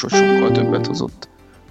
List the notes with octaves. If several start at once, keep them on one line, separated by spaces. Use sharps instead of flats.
G3 G4
C4
A#2
D4